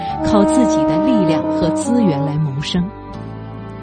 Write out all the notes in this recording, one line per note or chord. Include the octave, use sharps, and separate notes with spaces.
D#4
D#4
C#4